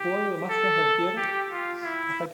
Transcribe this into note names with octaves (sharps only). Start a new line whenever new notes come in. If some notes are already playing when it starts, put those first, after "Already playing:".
Already playing: G4
A4
G4
F4
E4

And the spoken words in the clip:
bóði og margt skemmtilegt að gera. Að það